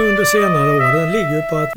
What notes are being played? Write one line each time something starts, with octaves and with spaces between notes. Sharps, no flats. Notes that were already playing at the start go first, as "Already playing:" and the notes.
Already playing: D5
D#5
E5